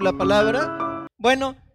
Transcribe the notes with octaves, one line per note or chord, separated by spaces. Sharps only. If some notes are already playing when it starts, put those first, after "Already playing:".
C#3 C#6
C#3 D6
C#3 F#6
E4 E6
E4 D6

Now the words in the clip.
la palabra. Bueno,